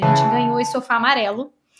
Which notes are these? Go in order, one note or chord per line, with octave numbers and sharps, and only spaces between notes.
C#3 E3 A5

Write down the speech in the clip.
A gente ganhou esse sofá amarelo.